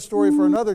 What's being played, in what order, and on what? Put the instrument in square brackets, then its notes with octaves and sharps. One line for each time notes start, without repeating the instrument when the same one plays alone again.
[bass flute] D4